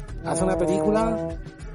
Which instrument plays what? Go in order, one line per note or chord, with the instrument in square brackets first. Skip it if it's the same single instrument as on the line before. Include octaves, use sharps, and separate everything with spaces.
[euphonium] E3
D#3
E3